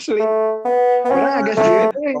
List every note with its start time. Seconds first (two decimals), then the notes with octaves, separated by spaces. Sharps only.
0.20 A3
0.65 B3
1.05 B3
1.11 C#4
1.57 A3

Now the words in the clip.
Asli. Orang agak euy.